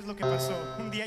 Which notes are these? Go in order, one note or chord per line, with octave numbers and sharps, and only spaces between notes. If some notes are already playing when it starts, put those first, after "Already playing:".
C3